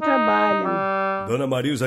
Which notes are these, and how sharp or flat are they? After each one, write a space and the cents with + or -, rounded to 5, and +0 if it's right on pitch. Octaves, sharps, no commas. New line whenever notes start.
D#4 +0
G3 -20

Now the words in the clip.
trabalham, Dona Marilza